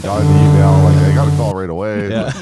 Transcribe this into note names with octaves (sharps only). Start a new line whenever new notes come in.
F#2 D3